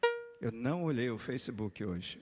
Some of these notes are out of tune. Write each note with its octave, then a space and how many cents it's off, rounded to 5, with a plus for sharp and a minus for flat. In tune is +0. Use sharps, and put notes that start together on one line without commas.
A#4 +25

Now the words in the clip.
Eu não olhei o Facebook hoje.